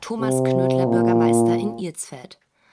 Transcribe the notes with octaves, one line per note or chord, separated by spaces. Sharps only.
C3
A#2